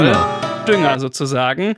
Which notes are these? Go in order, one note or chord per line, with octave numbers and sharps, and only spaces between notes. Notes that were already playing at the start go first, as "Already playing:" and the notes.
Already playing: A#2 G3
G#4
E4
D#4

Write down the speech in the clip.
Dünger. Dünger sozusagen.